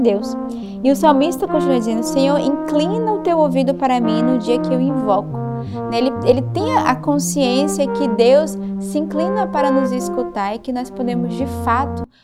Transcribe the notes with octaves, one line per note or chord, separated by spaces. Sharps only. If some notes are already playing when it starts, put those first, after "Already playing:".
Already playing: A#3
C4
G3
A#3
G3
C4
F3
D#3
F3 F4
D#4
F3
D#4
D#4
D#3 C4
C3 A#3
G2
A#2 A#3
G2
A#2
G2
A#2
G2 D#4
D#3
D#3
F3
G3 G4
A#4
C5
C5
F4
F3
G3
F3
A#3
F2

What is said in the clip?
Deus. E o salmista continua dizendo: Senhor, inclina o teu ouvido para mim no dia que eu invoco. Ele, ele tem a consciência que Deus se inclina para nos escutar e que nós podemos de fato